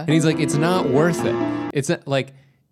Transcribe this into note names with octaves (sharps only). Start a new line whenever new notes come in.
E3 C4
E4
F2
E4
A#3 F4
F4
F2
A4
A3 G4
F4
A#2
F4
D4 E4